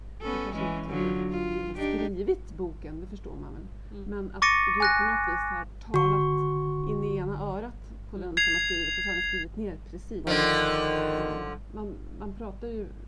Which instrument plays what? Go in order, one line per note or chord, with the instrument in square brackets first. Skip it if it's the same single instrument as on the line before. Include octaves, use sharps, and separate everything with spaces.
[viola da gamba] B3 C#4 A4
E3 G#3 C#4
D3 F#3 F4
F4
D4 D#4 G4
[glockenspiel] C#6 D6 A6 A#6 C#7 D#7
G#5 F#6 A#6
[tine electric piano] D3 [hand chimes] F#4 C#6
[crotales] G#6 C7 F7
[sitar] D3 F3 [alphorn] D#3